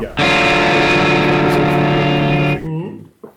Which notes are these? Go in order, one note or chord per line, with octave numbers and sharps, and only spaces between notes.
D3 F#3 F4